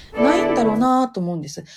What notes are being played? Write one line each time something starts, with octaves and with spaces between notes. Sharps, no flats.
D3 B3 E4 A4 D5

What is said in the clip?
ないんだろうなと思うんです。